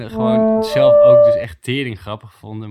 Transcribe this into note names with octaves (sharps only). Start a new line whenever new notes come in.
A3
D5